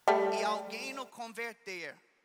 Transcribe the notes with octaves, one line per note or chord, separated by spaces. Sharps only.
G3 A3